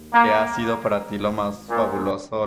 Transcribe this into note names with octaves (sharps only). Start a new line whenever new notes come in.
A#3
A#2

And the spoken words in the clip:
¿qué ha sido para ti lo más fabuloso,